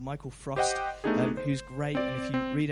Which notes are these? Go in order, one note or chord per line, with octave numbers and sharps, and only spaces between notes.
G4 C5 D#5 F#5 G5
A3 B3 D4 D#4 G4 G#4
C5
C4 D5
C4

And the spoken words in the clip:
Michael Frost, um, who's great. And if you read